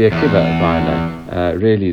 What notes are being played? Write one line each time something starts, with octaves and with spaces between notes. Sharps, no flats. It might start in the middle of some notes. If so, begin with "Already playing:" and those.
E2